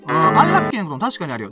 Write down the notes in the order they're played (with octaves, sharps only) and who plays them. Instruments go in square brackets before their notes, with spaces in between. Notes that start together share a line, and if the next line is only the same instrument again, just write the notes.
[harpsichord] B2
[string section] D#2 D#3 G#3 [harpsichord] A2
[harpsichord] G#2
A2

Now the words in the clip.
うん、アンラッキーなことも確かにあるよ。